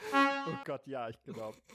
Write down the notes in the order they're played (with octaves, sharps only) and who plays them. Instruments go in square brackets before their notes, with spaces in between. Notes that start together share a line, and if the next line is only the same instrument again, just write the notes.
[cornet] C#4